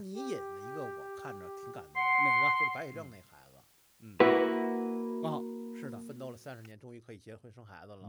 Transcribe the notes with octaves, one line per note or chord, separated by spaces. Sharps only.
G4
F#5 C6
A#3 E4 F#4 B4